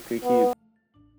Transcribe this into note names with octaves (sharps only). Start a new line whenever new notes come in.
B3